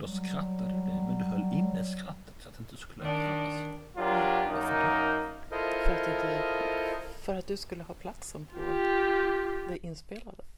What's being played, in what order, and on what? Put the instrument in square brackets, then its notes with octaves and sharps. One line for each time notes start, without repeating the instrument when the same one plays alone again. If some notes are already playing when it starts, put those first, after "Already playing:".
[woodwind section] F#3 G3
[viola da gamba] D#3 D4
[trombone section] F#3 D4 F4 G4 A#4
F#2 A#3 D#4
[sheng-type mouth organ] E4 F4 A4 A#4 C5 D#5
[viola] F4 G4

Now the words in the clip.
då skrattade du. Men du höll inne skrattet så att det inte skulle höras. Ja. Varför då? För att, inte, för att du skulle ha platsen på det inspelade.